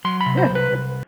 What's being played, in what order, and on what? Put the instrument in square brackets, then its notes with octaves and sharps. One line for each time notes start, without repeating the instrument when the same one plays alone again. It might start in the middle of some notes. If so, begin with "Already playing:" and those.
[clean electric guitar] F#3 C6
B5
C3
C5
C2
B4
C2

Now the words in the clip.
Yeah,